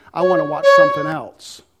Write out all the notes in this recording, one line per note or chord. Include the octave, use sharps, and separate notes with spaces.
C#5
C#5